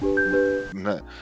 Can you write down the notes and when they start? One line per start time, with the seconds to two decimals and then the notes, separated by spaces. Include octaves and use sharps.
0.02 D4 G4 B4
0.17 G6
0.31 D4 G4 B4